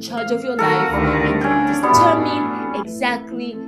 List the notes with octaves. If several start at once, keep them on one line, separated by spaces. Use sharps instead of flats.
F5
D#3 F#4 A4 A#4
D2 D#3 G3
C#4 D4 G5
G3 B3 D4 F#4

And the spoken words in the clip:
charge of your life and you determine exactly